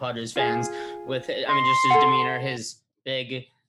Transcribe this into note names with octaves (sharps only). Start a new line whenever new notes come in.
F4 G#4
D#5 C6
A4 F#5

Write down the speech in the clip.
Padres fans with, I mean, just his demeanor, his big